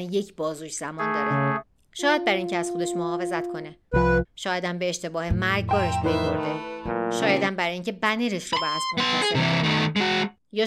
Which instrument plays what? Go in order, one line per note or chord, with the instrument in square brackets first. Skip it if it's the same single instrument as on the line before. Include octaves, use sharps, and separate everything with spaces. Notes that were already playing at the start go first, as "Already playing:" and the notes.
[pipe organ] A3 G#4
[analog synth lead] C#3
[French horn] F4
[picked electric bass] C2 F3 [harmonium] B4
[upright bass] F2 A2
[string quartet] E5 A#5 [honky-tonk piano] G5 C6
[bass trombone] D#3 [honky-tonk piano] E3 B4 [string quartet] C5 E5
[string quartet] A3
[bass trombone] A#2 [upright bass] F#3 A3
[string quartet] C#3 C4 D4
[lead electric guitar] B5 C6
B3 C6
G#4
C3 E3
D#3 A3
G#3 F#4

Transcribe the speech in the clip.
یک بازوش زمان داره. شاید بر اینکه از خودش محافظت کنه. شایدم به اشتباه مرگ بارش پی برده. شایدم برای اینکه بنرش رو به اسب متصل کنه. یا